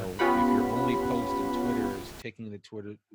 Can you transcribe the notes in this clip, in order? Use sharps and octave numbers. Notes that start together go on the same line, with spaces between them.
B3 C#4 F4 G4 F#5 B5